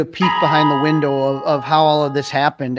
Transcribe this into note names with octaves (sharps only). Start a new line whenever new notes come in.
G#4 A#5 B5